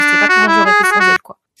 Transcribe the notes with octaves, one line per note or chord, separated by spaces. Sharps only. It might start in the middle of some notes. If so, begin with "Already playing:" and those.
Already playing: D4
F#4
E4
G#4
F#4
G#4
F#4